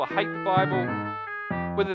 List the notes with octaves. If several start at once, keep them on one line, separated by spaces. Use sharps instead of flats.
D4
E3 D#4
G#4
A4
D3 A#4
B2 B4
G#4
G#2 A4
A4
G#4
F2 G4